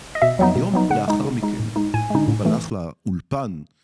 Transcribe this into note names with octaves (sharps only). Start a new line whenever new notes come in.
D#5
B2 E5
F#3 B3 D#4
B2
F#3 B3 D#4
C#3 F#5
G#3 D#4
C#3
G#3 D#4
A2
G#3 D#4
A2 G#5
G#3 D#4
A2
E3 A3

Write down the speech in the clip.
ויום לאחר מכן הוא הלך לאולפן